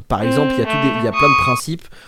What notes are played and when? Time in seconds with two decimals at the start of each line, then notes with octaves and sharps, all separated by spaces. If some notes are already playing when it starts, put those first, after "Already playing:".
0.21 C4
0.67 A3
1.13 C#6 D#6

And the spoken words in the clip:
Par exemple, il y a plein de principes